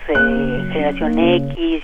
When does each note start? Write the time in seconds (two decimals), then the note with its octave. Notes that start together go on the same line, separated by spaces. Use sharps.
0.15 A#3 F#6
0.36 C#3
0.57 F#3
0.79 C#4
1.01 A#3
1.21 C#3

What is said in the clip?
eh, generación X,